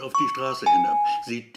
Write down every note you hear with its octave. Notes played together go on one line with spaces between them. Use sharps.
C#6
G#5